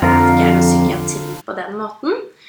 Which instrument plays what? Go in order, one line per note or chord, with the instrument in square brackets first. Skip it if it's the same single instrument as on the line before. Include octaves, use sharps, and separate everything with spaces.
[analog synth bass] F2 [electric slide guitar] D3 F4 A#4